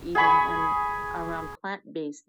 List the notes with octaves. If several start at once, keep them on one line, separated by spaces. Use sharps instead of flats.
G#4 G#5 B5 C#6